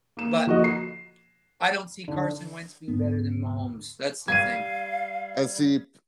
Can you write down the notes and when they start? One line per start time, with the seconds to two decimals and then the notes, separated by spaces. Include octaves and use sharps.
0.17 A#3 E7
0.47 F3 A#3 F#4 A4 D#5
0.64 C7
2.08 D3
2.88 D2 G#2 B3
4.28 G3 F5 G#6 D#7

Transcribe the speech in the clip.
But I don't see Carson Wentz being better than Mahomes. That's the thing. and see,